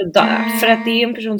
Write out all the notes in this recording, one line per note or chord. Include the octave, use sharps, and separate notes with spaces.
A3 A#3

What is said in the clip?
att dö. För att det är en person